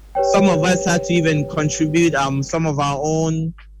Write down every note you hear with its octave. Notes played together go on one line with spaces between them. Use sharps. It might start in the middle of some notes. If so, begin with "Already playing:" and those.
G4 B4 C#5 G5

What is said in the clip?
some of us had to even contribute um, some of our own